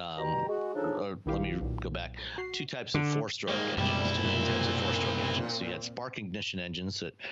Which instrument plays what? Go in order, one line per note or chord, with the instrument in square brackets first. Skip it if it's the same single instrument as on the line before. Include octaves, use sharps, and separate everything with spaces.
[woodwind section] G2 B2 G5 A#5
G#3 F#4
C#3 F3 D4 D#4 A4
[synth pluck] A#1 D#3 E4 G4 F5
B1 A#2
F#4 C7
[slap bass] D3
[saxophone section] G#2 [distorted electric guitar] G3 A#3
[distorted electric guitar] C2 E4 [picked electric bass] F#2 B2 G#3 [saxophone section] G3
[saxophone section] A#2 C4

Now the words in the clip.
Um, or let me go back. Two types of four-stroke engines. Two main types of four-stroke engines. So you had spark ignition engines that